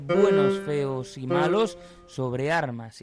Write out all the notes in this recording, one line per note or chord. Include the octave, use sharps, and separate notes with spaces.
F3
G3
F3